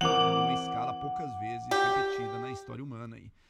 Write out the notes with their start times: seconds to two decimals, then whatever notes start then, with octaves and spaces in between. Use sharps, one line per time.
0.01 E3 C4 A#4 F#5 D6 F#7
1.71 G4